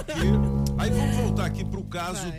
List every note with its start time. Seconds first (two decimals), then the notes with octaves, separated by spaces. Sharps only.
0.19 C#2
0.75 G#1